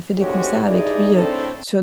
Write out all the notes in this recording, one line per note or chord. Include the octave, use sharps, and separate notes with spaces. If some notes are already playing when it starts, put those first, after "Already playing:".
D2 G#2 C4 F#4 G4 C#5
G2 D#4 E4 G#4 D5
A2 D3 C4 D4 A4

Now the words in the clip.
fait des concerts avec lui sur,